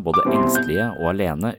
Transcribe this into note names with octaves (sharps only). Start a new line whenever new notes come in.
D6
B2 G3 C4 E4
C6
G6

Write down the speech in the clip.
både engstelige og alene